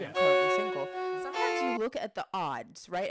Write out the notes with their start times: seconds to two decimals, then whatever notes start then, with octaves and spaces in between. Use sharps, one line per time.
0.15 F#4 C#5
0.94 F#4
1.33 F4 A4